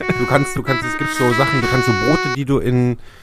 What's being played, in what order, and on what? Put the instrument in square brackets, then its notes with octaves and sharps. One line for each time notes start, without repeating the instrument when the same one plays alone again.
[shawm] F#4
E4
D#4
D#4
D#4
E4
F#4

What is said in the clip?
du kannst, du kannst, es gibt so Sachen, du kannst so Boote, die du in